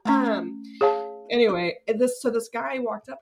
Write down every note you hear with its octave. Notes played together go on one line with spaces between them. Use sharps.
A3 C#4
G#4 C#5 F5 A5